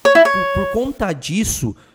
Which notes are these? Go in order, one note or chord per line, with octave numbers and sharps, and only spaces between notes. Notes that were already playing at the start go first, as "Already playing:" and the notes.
C#5
E4
C#5